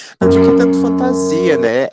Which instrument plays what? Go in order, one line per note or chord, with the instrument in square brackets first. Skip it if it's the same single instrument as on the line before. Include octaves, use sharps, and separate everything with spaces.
[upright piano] F#2